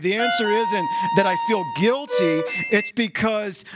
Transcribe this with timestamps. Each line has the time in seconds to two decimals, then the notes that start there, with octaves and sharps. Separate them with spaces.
0.18 F5 F#6
0.47 A#5
2.09 B4 D5
2.50 C7 E7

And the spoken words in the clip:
The answer isn't that I feel guilty. It's because